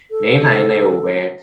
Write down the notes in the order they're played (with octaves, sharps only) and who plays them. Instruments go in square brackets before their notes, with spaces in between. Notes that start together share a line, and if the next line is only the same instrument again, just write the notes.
[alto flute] A4